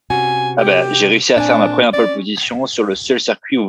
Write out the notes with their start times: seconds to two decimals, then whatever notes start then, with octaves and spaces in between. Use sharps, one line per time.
0.10 C3 C#4 F#4 G#5
0.58 G4
1.37 A#2 C4 D4 G#5
1.93 C4 C#4 D5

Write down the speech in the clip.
ah ben j'ai réussi à faire ma première pole position sur le seul circuit où